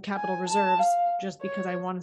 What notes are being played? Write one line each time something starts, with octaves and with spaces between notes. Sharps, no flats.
G#5
A5
F5
C#5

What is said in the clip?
capital reserves just because I want